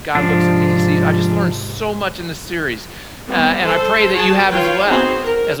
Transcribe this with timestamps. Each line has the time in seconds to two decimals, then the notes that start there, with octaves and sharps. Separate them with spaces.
0.15 G#2 C3 F3 D4
3.27 G3 B3 C4
3.62 A4 C5
4.12 F#4 G#4 A5
4.49 F4 B4 C#5 G5
4.87 B3 C4 D#4 F#4 G#4 C5
5.23 A#4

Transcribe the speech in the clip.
God looks at me, he sees. I've just learned so much in this series, uh, and I pray that you have as well as